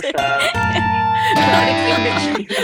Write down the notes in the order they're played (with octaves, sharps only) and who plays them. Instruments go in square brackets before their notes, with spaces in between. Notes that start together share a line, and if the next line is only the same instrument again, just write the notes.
[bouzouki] F5
[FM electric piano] F#2 A2 [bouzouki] A#4 [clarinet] A5
[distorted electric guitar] D4 G4 [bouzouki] E4 B4